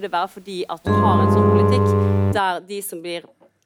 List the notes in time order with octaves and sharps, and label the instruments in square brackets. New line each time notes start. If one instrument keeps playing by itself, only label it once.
[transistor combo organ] G2 [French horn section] C3 F3 G#3 [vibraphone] G#4 C6